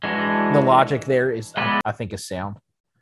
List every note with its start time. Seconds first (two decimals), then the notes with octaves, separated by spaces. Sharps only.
0.04 E3 G#3 D4 F#4
1.57 G#3 B3 E4 B4 D5